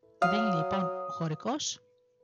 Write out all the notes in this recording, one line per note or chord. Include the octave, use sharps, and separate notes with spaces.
F#3 F5 D#6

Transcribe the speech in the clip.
Δίνει λοιπόν ο χωρικός